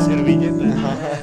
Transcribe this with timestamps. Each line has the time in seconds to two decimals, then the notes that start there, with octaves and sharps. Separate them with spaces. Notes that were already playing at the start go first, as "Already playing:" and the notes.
Already playing: F#2 E3 D4 E4
0.28 E3
0.64 A3